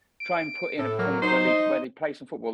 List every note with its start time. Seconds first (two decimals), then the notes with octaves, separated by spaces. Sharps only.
0.20 D7
0.79 A2 A4
0.99 F#3 A#3
1.22 F#3 D#4 C5
1.47 D#5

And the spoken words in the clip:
Try and put in a performance where they where they play some football.